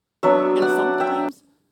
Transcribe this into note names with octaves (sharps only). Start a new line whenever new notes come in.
F#3 B3 D4 C#5 E5
D5 F#5
E5 G5